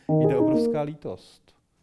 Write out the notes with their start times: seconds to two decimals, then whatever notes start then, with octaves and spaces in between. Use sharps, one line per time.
0.09 D#3
0.24 G#4
0.39 D#4
0.54 A#3